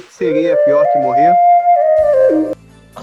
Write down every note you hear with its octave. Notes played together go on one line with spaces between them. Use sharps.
A#4
C5
C5
D5
F5
F5
D5
D#5
D5
C5
D#4